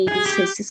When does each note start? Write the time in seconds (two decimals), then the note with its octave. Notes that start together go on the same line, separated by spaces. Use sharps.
0.08 G#4
0.26 G4